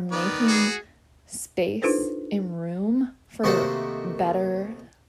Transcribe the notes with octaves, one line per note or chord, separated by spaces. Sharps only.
D#3 B3 D5
F#4 G#4
D4 D#4 F4 A4 B4 C5
C3 D#3 A3 A#3 F#4 C5